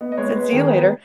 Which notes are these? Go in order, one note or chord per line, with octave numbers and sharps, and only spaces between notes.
B3 D#5
D#5
G#3 C#5
B3 B4
D#3 G#4
B3 B4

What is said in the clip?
Said, see you later.